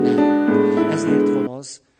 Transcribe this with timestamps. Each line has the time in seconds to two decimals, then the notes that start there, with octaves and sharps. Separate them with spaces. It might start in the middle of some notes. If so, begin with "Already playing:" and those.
Already playing: D3 G#3 B3 F#4
0.18 D4
0.47 A2 G#3 B3
0.77 E4
1.06 D3 G#3 B3